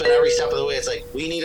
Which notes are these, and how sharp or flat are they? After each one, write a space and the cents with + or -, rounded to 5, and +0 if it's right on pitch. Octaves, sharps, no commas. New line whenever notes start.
B4 -40